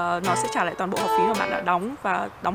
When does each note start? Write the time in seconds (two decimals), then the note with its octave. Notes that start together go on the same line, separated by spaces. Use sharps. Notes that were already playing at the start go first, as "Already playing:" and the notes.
0.24 B2 C#4 E4 A4
0.44 C#5
0.96 E4 F4 A4
1.34 G3 B3 C#4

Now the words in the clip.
uh, nó sẽ trả lại toàn bộ học phí mà bạn đã đóng và đóng